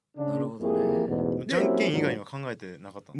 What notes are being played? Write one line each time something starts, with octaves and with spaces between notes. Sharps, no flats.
C#3 D4
F2 A#3 E4 G4 G#4
A1 E2 G#2 B2
F#3 A#3 C4 C#4 E4 G4
D#2 G#2 F3 F#3 A#3 D4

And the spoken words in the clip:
なるほどね、じゃんけん以外には考えてなかったの？